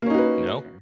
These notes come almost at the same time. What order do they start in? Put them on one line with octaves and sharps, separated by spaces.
A#3 C#4 D#4 F#4 B4